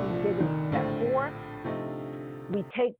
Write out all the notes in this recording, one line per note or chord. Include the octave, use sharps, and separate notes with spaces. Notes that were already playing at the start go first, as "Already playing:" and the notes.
Already playing: C2 A#2 A3 D4 A4
F3
D#3
A#1 A2 D3 F3 A3 C4
C3 F3 A3 D#4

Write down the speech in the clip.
we did in step four. We take